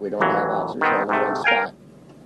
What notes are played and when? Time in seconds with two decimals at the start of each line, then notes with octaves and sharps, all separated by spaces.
0.20 A1 D#2 E3 F#3
0.81 D#3 B3 C4
1.09 G#2 C3 A3
1.44 A#4 F5 G5 G#5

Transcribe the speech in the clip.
We don't have officers all in one spot.